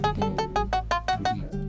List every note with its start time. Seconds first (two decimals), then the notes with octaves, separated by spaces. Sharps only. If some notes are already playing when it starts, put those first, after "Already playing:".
0.04 G#4
0.22 A4
0.38 A4
0.56 G#4
0.73 F#4
0.91 F4
1.08 F#4
1.25 F#4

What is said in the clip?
在